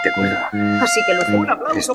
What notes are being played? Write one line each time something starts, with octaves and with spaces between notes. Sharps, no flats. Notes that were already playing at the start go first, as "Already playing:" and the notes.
Already playing: F5
G2
G#2 F5
G#2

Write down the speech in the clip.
De acuerdo. Así que luce. Un aplauso Está